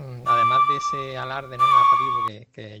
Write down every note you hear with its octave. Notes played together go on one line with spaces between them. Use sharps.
D6
D6
C#6